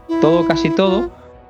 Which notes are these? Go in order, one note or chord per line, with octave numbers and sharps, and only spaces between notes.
E4
F#4
F4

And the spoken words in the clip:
todo, casi todo,